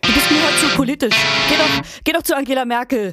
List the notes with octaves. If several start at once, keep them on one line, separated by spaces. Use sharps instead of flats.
F3 G3
C#3 A3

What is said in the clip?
Du bist mir heute zu politisch. Geh doch, geh doch zu Angela Merkel.